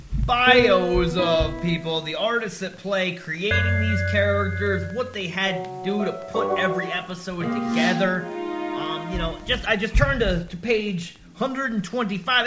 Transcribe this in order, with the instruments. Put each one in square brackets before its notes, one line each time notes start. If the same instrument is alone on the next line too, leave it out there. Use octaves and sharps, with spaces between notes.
[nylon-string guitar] B3
E4
[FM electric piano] F#2 D5 F#6 G#6 C7
[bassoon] F#3
[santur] E5
[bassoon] G2 [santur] C#6
[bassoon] G3 [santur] F#4
[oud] G#3 A#3 [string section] F4 G4
[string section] D#4 F4